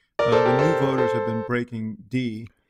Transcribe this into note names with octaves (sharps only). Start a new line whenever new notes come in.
A#4 D5
A4 C5
G4 A#4
A4 C5
A4 C5